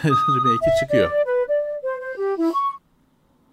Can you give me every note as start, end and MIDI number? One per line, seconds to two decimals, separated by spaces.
0.09 0.57 87
0.61 0.81 76
0.88 1.20 74
1.25 1.43 71
1.47 1.73 74
1.83 1.98 72
1.99 2.14 72
2.17 2.34 67
2.37 2.49 64
2.54 2.71 85